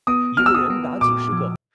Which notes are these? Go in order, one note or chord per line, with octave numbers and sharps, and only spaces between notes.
B3 D#6
B3 F6
E6
D#6
B3
A#2 D6
F3